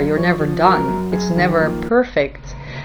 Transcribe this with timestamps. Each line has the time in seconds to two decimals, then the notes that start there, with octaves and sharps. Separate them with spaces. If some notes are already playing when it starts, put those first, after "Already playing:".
Already playing: F#2
0.16 F3 C#5
0.41 F3
0.64 F#3 A#4
0.88 F#2
1.12 F#2 G#4
1.37 D#3
1.60 F3 A#3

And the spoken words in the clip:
you're never done, it's never perfect.